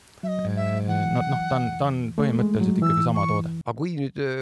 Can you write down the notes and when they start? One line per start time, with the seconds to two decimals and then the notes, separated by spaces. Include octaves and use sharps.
0.23 F#3 D#5 E5
0.56 E5
0.88 E3 F#5
2.18 A3
2.39 G#3
2.61 F#3
2.82 E3 E6
3.14 C#6